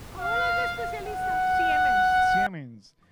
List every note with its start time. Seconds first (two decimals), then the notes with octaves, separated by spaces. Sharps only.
0.19 F5
1.06 F#5